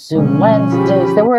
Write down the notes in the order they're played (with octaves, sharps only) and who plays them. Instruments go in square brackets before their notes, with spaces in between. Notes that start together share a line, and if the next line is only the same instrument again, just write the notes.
[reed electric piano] B2 D3 [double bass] F3 C#4 [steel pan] G3 G#3
[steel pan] F4 G#4 [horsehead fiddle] G4 B5